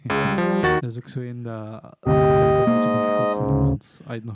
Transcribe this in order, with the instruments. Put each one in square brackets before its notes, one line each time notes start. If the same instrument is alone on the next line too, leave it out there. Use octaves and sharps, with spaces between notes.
[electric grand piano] C#2 [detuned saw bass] C#3
[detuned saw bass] G3
[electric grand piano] F3
[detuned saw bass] D#2 [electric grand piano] D#3 F#4 A6
[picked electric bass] G1 D2 C3 [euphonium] G4 [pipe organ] D#5
[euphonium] G#2 [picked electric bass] A#3
[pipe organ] D2 C#3